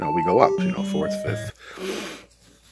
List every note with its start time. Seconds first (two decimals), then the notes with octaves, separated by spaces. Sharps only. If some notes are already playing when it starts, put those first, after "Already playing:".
0.02 A5
0.40 G4
0.58 F#3
0.77 G3
1.02 D#5
1.27 A2